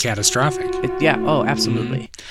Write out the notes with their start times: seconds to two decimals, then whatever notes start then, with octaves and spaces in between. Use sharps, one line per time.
0.17 F4 F#4
1.00 A2